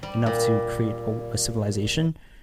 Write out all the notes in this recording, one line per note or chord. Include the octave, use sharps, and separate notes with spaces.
G3
A#2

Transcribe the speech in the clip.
enough to create a, a civilization,